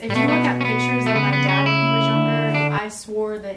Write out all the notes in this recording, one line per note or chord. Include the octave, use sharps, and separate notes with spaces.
A2 G3
B2 A3
A3
B3
C#4
B3
A3
C#3 B3
B3
C#4
E4
D3
D4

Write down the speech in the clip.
If you look at pictures of my dad when he was younger, I swore that